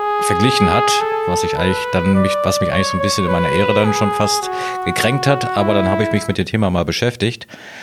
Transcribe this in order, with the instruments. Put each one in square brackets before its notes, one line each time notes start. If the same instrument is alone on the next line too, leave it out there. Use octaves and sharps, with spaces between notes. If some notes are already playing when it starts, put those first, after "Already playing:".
Already playing: [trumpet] G#4
A4
B4
D5
C#5
C#5
B4
G#4
F#4
E4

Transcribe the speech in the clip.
verglichen hat, was ich eigentlich dann mich, was mich eigentlich so ein bisschen in meiner Ehre dann schon fast gekränkt hat. Aber dann habe ich mich mit dem Thema mal beschäftigt